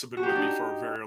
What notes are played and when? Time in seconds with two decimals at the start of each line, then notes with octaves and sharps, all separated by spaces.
0.17 F#4
0.23 G4
0.29 D#4
0.35 D4
0.41 D#4